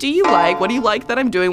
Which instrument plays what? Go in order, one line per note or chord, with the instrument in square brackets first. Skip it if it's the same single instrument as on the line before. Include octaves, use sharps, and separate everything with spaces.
[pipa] D3 F5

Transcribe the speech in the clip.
do you like? What do you like that I'm doing?